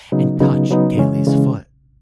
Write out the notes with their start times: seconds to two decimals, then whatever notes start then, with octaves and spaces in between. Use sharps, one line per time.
0.12 C#3 F#3 B3 D#4
0.40 C#3 F#3 B3 D#4
0.69 C#3 F#3 B3 D#4
0.98 C#3 E3 G#3 C#4
1.27 C#3 E3 G#3 C#4